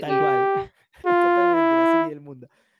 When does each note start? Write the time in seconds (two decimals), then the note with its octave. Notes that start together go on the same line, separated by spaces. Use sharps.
0.09 G4
1.06 F4
1.54 E4